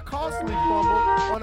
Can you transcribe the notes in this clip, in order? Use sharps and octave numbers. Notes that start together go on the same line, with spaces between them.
A#4 D5
F5
E4 A5
A#5
E4
A#4
G4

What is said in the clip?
costly fumble on